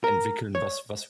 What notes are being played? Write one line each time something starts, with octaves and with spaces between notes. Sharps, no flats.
A#4
C#5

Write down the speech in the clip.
entwickeln? Was, was